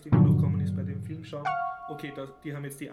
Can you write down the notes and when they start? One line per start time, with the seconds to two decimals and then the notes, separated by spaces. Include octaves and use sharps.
0.12 G2 A#2 D3 D#3 F3 F#3
1.45 F5 F#5 C#6 F6